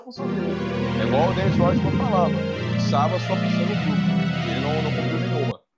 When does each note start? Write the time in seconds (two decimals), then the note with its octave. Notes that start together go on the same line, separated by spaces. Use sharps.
0.14 E2 B2 G3 A#3 F4 G4
0.44 B4 C#5
0.73 A#4 C5
1.32 F#2 D#3 G#3
2.50 A#2 F3 G#3 D5 E5
3.09 D#5 F5
3.68 F2 C3 E3 G3 E5 F#5
4.26 D#5 F5
4.85 B2 F#3 A#3 D#5 F5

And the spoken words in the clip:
função dele. É igual o Dennis Rodman falava. Sabe a sua função no grupo. E ele não, não cumpriu nenhuma.